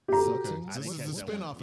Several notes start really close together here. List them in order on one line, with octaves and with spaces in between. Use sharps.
G4 A#5 A4 F#4